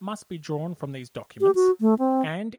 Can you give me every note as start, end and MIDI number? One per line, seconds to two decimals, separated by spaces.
1.41 1.51 67
1.55 1.71 66
1.81 1.95 57
1.99 2.22 60